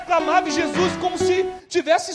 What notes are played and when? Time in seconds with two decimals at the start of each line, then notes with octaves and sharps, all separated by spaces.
0.19 D#4 F#4
0.45 D4 F#4
0.74 G#1 F#2 F#3
0.88 E4
1.20 F#4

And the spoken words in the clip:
clamava Jesus como se tivesse